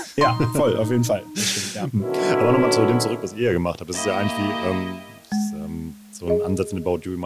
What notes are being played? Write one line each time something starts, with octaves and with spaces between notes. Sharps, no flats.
D#4 C6
B2 D3 D#3 F#3 C#4 E4
A#3 E4 G4 D#5
G#3
G#4 D#5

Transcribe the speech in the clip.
Ja, voll, auf jeden Fall. Stimmt, ja. Aber nochmal zu dem zurück, was ihr ja gemacht habt. Das ist ja eigentlich wie ähm, ist, ähm, so ein Ansatz in About You eben